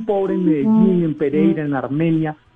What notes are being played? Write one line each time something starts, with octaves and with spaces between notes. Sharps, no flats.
E4
D#4
A3
G3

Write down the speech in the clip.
pobre en Medellín, en Pereira, en Armenia,